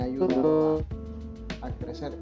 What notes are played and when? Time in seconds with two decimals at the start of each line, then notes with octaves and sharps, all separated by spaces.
0.20 F#3
0.28 F2
0.35 C3
0.42 D#3